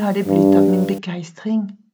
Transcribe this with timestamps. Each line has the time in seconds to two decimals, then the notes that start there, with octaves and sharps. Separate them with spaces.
0.27 G2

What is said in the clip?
har det blitt av min begeistring